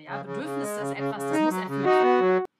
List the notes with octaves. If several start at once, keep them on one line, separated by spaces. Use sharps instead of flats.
C#3
C#3
C#3
G#3
C#3
C#3
C#3
D#4
F#3
C#3
D#4 F#4
B3
F#3